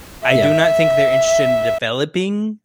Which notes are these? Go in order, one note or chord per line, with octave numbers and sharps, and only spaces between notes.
E5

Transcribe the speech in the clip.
I yeah. do not think they're interested in developing.